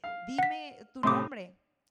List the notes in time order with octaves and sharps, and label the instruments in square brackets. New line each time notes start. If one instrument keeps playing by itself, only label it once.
[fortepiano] F5
[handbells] F#5 B6
[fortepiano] A2 C3 D#6 [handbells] C6 D6